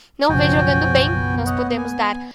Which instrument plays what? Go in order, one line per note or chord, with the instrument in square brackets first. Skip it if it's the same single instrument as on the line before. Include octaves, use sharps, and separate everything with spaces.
[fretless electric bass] F#1 B1 [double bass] C#3 F3 [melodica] F#4 G5 G#5
[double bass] B3
[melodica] C#5 D#5 F#5
G#5